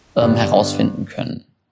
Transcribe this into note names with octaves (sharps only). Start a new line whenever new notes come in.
G2 D3 G3 B3 D4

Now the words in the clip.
ähm, herausfinden können.